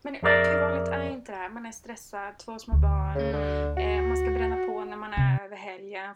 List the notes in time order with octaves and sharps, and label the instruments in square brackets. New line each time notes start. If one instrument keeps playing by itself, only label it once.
[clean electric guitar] F2 G#4 A#4 D5 E5
[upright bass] D2
[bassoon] C#3
D3
F#4
[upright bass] C3